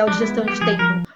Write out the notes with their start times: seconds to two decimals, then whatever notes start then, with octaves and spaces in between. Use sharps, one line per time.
0.07 G#3 D4
0.22 E4
0.25 B3
0.43 G#3 G4
0.61 F3 G#4
0.79 F3 A#4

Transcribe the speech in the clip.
é o de gestão de tempo.